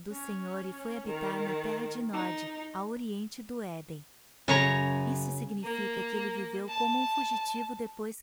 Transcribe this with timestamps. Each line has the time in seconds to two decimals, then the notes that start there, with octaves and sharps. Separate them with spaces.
0.11 C#4
1.07 D#3
2.13 D#4
4.48 F#2 C#3 C#5 A#5
5.63 A#3
6.69 A5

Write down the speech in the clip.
do Senhor e foi habitar na terra de Nod, ao oriente do Éden. Isso significa que ele viveu como um fugitivo depois